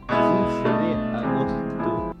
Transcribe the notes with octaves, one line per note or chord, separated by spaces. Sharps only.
B2 G#3 B3 E4
B2 A3 D4
C3 E3 G#3 C4
F3 G#3 B3 E4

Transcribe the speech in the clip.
15 de agosto